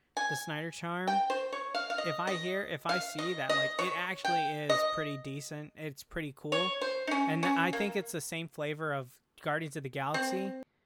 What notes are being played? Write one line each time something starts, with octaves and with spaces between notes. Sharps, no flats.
G#5
G5
C5
C#5
F5
F5
D#5
D#5
F5
D#5
D#5
C#5
G5
D#5
C#5
C5
D#4
C#4
C#4
A#3
C4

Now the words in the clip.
the Snyder charm. If I hear, if I see that like it actually is pretty decent, it's pretty cool, and I think it's the same flavor of Guardians of the Galaxy.